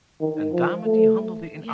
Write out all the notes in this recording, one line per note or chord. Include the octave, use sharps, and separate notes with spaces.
D#3
F3
A3